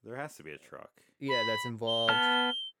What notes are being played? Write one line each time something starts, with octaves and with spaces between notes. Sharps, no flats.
B5
G7
B3 A5 F6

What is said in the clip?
There has to be a truck. Yeah, that's involved.